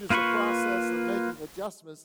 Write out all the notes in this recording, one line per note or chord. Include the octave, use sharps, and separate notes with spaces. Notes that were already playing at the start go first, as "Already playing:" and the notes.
A#3 F4 B4 B5 C#6